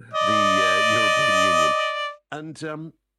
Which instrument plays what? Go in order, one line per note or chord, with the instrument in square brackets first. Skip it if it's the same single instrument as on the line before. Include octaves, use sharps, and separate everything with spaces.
[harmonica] D5 D#5